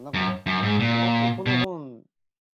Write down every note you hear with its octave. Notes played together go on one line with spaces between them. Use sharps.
F#2
F#2
G#2
A#2
B2